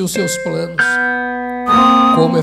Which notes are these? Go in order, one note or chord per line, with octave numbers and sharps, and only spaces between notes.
C5
B3 F6 G6
A#3 C4 D#6